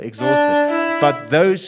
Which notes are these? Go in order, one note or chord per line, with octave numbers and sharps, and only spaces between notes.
D4
E4